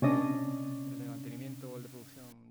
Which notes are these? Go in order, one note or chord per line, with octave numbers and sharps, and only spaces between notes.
C3 C#4 D4 D#5